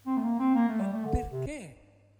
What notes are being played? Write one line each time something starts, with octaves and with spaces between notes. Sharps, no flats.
C4
A3
A#3
C4
A#3
A3
G3
A3
D3
C3